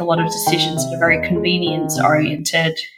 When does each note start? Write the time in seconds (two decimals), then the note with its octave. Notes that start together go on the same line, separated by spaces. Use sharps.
0.17 G#3 A5
0.47 D#3 G5
0.76 C3 E5
1.02 E5
1.07 E2 D#5
1.36 G#3
1.66 D#3
1.95 C3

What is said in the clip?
a lot of decisions that are very convenience oriented